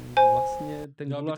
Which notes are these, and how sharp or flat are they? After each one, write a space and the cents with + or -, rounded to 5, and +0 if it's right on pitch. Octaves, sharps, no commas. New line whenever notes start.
C5 +0 G#5 +0